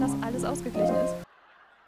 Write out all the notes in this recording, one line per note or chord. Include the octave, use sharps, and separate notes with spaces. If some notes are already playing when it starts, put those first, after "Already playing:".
Already playing: C#3 G#3
F3
F3 D#5
F5
C5 D#5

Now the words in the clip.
dass alles ausgeglichen ist.